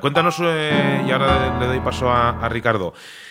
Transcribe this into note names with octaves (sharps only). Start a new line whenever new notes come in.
G5 C#6 D#7
C#3 F3 G3 G#3
E1 A2 C#5 F#5 D6 F7